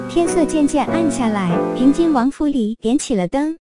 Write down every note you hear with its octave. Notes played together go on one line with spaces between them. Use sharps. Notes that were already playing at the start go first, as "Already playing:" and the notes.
Already playing: B2 G3 C4
F#3 B3 D#4 F#4
A#2 F#3 A#3 C#4 E4
F3 A3 D4 G4 B4